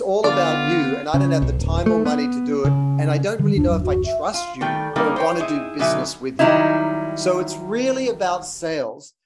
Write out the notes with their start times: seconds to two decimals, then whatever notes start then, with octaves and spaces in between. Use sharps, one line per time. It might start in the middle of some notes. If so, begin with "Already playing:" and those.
0.24 D3 B3 F4 D5
1.14 C#3
1.42 B1
1.59 D1
1.86 A3
2.05 B3
2.65 C#3
3.39 D3 D#3 G3
3.57 G1 E2 D4
3.69 F#3
3.83 F#4
4.06 E5
4.34 F4
4.61 D#3 G3 A3 G5
4.96 G3 A#3 C#4 D#4 G4 A#4
5.16 C5 C#5 G5
5.40 D#4 E4 G#4
5.79 B2 D3 F#3 D#4 E5 G#5
6.39 D#3 F#3 G3 D#4 E4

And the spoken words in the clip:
all about you and I don't have the time or money to do it and I don't really know if I trust you or want to do business with you. So it's really about sales